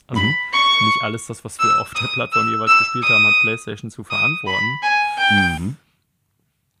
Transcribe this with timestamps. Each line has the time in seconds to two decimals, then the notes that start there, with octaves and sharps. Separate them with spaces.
0.16 B5
0.53 C#6
1.59 E6
1.95 D#6
2.32 E6
2.67 E6
3.03 D#6
4.10 D#6
4.47 B5
4.83 G#5
5.18 G5